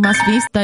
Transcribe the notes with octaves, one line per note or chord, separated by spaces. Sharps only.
A6
G6
C#7
A#5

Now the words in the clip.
más vista